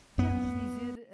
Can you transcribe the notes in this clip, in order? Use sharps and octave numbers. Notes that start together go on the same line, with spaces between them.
F#2 B3